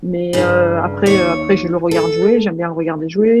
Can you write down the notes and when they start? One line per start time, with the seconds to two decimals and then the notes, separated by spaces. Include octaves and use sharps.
0.33 G2 C#3
1.06 D#2 C#5
1.91 A4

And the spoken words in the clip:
Mais euh, après, euh, après, je le regarde jouer. J'aime bien le regarder jouer.